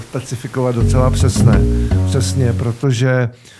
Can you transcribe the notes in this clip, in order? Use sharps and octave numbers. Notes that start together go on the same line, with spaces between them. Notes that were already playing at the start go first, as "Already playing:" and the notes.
F#1
F#2
G#2 C3
A#1
F#2